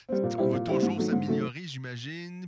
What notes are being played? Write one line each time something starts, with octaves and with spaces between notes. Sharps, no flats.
G3 C4
A#2
G3 C4 E4 G4
A#2
G3 C4 E4 G4
G#2
D#3 F#3 A3
G#2
D#3 F#3 A3